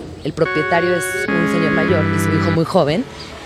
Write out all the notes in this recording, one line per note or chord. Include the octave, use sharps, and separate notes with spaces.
F#4 C#5
G#3 C#4
G2 E3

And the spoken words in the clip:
el propietario es un señor mayor y su hijo muy joven.